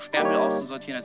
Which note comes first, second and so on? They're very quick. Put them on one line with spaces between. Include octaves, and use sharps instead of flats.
D#4 G4 A#3 G3 C#5